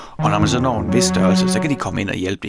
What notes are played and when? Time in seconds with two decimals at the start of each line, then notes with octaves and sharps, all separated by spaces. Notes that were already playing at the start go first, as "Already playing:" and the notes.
0.19 D#3
0.42 F2
0.88 F#3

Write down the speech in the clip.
og når man så når en vis størrelse, så kan de komme ind og hjælpe